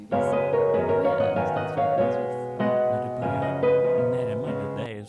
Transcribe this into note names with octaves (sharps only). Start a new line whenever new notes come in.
F#2 C#3 G#3 B3 C#5 F5
B4 D#5
A#4 C#5
F#2 D#3 F#3 B3 G#4 B4
A#4 C#5
C#5 F5
D#5 F#5
F#2 D#3 F#3 B3 F5 G#5
D#5 F#5
C#5 F5
B2 G#3 B3 C#5 F5
B2 G#3 B3 D#5 F#5
F#2 C#3 F3 B3 F5 G#5
D#5 F#5
B4 D#5
F#2 C#3 F3 B3
C#3 G#3 B3